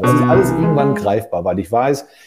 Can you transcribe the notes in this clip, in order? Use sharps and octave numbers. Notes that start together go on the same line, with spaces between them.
B2
B3
C2
E3
G#3
G#3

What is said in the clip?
Das ist alles irgendwann greifbar, weil ich weiß,